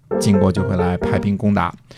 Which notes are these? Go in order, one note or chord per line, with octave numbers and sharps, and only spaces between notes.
G3 A#3 A4 C5
A4 C5
C3 A#4
A4
G3 A#3 A#4